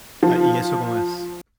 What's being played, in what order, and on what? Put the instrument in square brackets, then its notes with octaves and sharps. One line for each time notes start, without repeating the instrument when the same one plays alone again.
[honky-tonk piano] F3